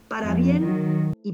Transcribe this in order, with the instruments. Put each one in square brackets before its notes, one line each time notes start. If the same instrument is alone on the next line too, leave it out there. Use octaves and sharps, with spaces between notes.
[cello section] F2
D#3 F#3